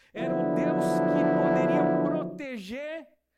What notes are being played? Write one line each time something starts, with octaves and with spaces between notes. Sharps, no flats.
D3 F3 F#3 B3 D4 E4